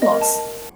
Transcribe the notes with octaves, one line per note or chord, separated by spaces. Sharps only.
D#5
A#4
A5